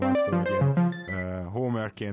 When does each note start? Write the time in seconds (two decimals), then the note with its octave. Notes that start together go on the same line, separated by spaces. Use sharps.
0.02 C4
0.15 D5
0.32 F3
0.46 C5
0.61 C#3
0.77 F3
0.92 A6
1.08 B6